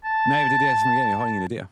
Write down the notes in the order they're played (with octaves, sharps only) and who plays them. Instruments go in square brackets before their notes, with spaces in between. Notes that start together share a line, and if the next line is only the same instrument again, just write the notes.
[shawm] A5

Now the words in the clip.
Nej, det är det som är grejen. Jag har ingen idé.